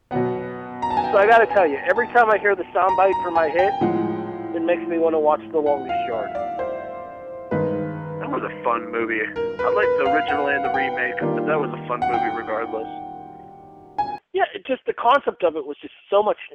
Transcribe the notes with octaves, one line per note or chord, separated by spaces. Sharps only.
B2 F#3 B3 F#5
A#5
A5
G#5
G5
G#5
A5
A#5
A#5
G#5
G5
A2 F3 G#3 F#5
F#5
F5
E5
D5
C5
G2 D#3 G#3 B4
A#4
B4
B4
F5
F#5
F#5
G5
D#3 G3 A#3 D4 F4
F#5
G5
G#5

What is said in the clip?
So I got to tell you, every time I hear the soundbite for my hit, it makes me want to watch The Longest Yard. That was a fun movie. I liked the original and the remake, but that was a fun movie regardless. Yeah, it just the concept of it was just so much